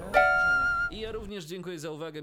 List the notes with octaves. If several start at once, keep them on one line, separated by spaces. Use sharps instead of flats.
D5 E5 F#5 F6